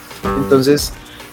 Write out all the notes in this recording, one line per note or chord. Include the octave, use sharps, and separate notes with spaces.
G2